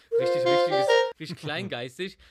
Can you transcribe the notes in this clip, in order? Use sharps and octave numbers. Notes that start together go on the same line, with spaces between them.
A#4
F4 C5
F4
G4 D5
A#4 C5